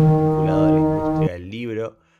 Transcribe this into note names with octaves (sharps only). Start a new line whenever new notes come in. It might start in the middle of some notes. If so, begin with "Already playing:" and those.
Already playing: D#3